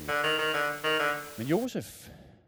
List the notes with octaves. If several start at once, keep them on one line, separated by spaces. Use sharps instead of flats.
D3
D#3
D#3
D3
D#3
D3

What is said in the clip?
lidt. Men Josef,